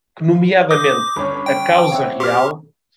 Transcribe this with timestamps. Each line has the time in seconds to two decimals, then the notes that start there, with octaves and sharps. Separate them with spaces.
0.71 D6 D#6 G6 A#6
1.16 G1 C#4 C#5 D5 B5
1.46 G5
1.92 C4 C#5 E5 F#5
2.20 G4 C6 F6